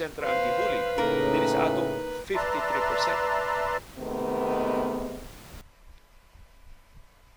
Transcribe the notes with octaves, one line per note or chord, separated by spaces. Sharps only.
B4 C5 F5
A2 C#3 A#3 D#4 A#4
B4 D5 E5 A5 A#5 C6
C3 D#3 G#3 A3 B3